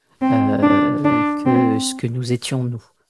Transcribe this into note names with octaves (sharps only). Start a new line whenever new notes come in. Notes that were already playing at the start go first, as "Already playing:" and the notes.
C4
D4
D4
C4